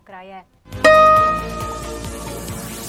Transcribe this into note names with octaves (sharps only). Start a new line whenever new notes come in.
D#5